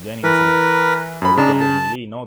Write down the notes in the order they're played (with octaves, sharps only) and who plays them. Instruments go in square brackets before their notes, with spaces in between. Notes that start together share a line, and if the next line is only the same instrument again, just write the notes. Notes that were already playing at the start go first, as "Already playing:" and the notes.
[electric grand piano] E3 [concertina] A#4 B4
[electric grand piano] F#2 B5
[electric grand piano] C#3 [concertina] D4 D#4 A5
[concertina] A5